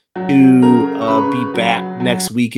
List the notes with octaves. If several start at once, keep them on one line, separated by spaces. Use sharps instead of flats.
F#3
C#3 A#4 A#5
C#6
C#3 B4 B5
F#3
F#3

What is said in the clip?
to uh, be back next week.